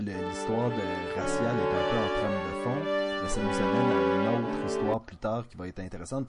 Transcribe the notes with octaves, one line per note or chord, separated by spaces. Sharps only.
G3 D4 A4
A4
D3 F#3 C#4
D5
G3 D4 C#5
D5
G3 C#4 B4
D3 A3 C#4 G4